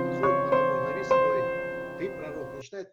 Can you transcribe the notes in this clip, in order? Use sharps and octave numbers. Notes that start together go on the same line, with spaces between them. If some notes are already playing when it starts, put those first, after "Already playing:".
Already playing: C#3 F3 C4 C5 C6
C#5 C#6
C5 C6
C5 C6